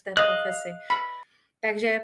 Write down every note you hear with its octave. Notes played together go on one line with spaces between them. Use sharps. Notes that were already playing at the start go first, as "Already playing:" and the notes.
D#5 F5 F#6
B5